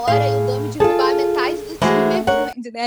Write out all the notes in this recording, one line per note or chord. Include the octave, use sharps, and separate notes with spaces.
A2 G#4 F5
F4 G#4 A4 A5
E3 G#3 A3 F#4 G#4 C5
A#4 C#5 F#5